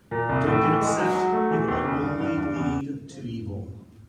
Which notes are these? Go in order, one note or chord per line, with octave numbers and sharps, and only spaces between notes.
A#2
C2
A2
E3
G#3
F#3
F#3
A3
E3
D#2
C#3
G2
G2
G2
E2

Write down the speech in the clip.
Don't get upset. It will only lead to evil.